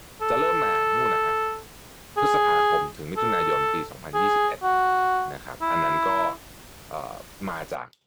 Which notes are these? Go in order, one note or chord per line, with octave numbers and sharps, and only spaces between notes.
A4
G#4
A4
G#4
F#4
E4